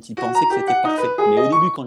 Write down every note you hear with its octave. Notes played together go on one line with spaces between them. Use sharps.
F#4
A#5
G4
F#5
D#4
B4
G#4
D#5
C#6